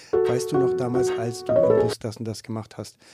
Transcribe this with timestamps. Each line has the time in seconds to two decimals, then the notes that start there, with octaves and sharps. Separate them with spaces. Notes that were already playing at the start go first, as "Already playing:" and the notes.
0.13 F#4 A4
0.54 F#4
0.95 F#4
1.49 D#5
1.56 C#5
1.63 B4
1.70 A4
1.77 G#4